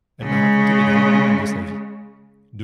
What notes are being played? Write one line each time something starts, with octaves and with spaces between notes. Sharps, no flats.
C#3 G#3